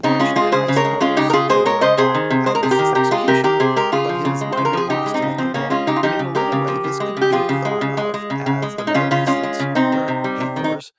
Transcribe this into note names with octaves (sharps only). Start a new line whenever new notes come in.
C#3 C4 D#4
G#3 C#4 F4
G#3 F4 G#4
C#3 G#4 C5
C#3
A#4 C#5
G#3
G#3 C#4 F4
C#3 D#4 G4
A#4
C#3 F4 G#4
G#3 G#4 C5
G#3 A#4 C#5
C#3 C5 D#5
C3 G#4 C5
D#3
C3
G#3 C5
A#4
C3 G#4
G4 A#4
D#3
C3 G4 A#4
G#3 F4 G#4
C3 G4 A#4
D#3 G4 A#4
C3 G#4 C5
G#3 G4 A#4
C#3 F4 G#4
F3
C#3
G#3
C5
C#3
A#4
F3 G#4
C#3 D#4 G4
G#3
C4 D#4
C#3
F3 C4
C#3 A#3 C#4
G#3 C#4 F4
C#3 D#4 G4
F4
F3 D#4 G4
C#3
G#3 G4 A#4
C#3
F3
C#3
G#3
C#3 G4
F3 F4 G#4
C#3
G#3
C#3
G#3
G#3
C#3
C#3
G#3
G#3
D#4
C#3 C#4 F4
C#3 C#4 F4
G#3 C#4 F4
G#3
C#3
C3 C4 D#4
D#3
C3
G3
C3
D#3
D#4